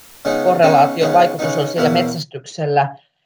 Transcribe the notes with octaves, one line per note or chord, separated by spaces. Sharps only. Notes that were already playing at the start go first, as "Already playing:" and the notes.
C#3 G#3 B3 D#4
C#3 G#3 B3 D#4
C#3 G#3 B3 D#4
C#3 G#3 B3 D#4
E2 B2 A#3 E4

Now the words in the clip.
korrelaatio, vaikutus on sillä metsästyksellä